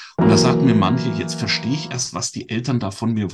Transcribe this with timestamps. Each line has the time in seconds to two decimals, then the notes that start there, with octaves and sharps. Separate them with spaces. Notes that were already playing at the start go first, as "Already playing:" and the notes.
0.18 E3 F#3 A#3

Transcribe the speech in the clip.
Und da sagten mir manche, jetzt verstehe ich erst, was die Eltern da von mir